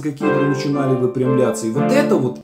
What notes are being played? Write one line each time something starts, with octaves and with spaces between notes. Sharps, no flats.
D3 G3 F4 C5
C4 F4 D5
A3 D4 A4 C5
D3 F3 A3 D4 F4